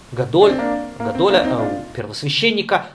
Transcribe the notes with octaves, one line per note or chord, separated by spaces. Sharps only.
D4
C4
A#3 D4
A#3
C4
A#3 D4
C4 D#4
D4 F4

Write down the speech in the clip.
Гадоль, Гадоля, э, у первосвященника